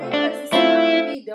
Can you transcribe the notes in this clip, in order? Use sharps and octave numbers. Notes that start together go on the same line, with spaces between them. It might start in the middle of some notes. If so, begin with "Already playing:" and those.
Already playing: A3 C4 F4
D4
A3 C4 E4 F4